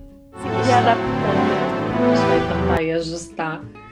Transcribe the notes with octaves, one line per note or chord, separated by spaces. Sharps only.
A2 F#3 C4 F#4 A4
G2 D3 F#3 A3 C4
A2 E3 B3 A4 C5
G4 B4
E2 C3 F#3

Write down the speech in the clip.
se readaptando, né? É, a gente vai tentar aí ajustar